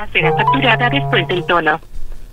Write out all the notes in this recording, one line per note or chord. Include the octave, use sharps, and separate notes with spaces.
D#3
C#3
C#3
D#3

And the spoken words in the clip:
Será facturada después del tono.